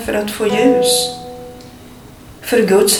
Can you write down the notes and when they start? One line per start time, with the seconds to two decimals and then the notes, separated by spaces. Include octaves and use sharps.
0.49 E3 B3